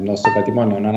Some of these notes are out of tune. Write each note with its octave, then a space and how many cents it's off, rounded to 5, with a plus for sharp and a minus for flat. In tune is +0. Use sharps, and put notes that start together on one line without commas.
A5 +45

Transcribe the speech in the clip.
nostro patrimonio non